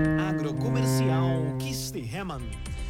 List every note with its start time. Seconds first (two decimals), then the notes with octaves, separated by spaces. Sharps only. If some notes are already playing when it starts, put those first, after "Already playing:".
Already playing: D#3
0.55 C3